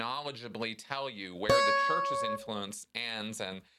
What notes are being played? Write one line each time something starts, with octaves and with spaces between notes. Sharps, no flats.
C#5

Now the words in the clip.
knowledgeably tell you where the church's influence ends and